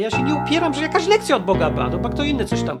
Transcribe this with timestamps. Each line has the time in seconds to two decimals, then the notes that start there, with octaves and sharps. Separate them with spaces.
0.12 B1 E7
1.53 C#2 B2
2.52 A#1 A#2 A#3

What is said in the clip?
ja się nie upieram, że jakaś lekcja od Boga była. Chyba kto inny coś tam